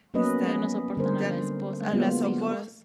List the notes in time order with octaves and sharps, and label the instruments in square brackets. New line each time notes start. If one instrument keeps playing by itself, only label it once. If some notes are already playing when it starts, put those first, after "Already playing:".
[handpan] F#3 A#3 B3 C#4 B4 D#5
D3 G3 A#4 C5
F#3 G#3 A#3 B3 F4